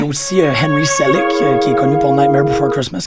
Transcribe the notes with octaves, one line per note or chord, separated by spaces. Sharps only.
C#5
E4 G#4 A#4 F5